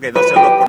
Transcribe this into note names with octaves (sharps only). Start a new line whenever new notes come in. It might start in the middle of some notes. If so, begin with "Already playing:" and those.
B4
G4